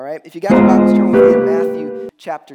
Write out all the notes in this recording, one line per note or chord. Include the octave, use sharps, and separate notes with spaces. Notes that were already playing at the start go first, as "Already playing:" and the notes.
G#3 B3 F4 C5 D#5 A#5
A#3 G4 B4